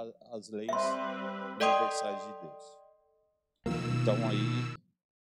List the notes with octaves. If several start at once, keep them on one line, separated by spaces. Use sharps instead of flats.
G3 C4 B4 E5 C6
A4 D5 D#5 G5 C6 D#6
B2 D#3 F3 A#3 E6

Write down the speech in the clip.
as leis universais de Deus. Então aí